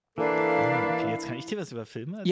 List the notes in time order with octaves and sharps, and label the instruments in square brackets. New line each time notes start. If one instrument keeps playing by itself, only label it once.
[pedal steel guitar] E3 [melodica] A#3 [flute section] D4 F5 B5 [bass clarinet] A4
[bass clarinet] E4